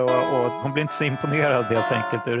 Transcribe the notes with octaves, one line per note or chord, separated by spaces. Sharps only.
E4 G#4
D3 G3 E5
F#3 F4